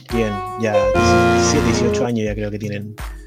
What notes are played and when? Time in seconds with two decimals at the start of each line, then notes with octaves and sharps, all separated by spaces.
0.13 F#4
0.73 C5
0.95 F2 A#2 F4
1.72 G#3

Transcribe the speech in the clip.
Tienen ya 17, 18 años ya creo que tienen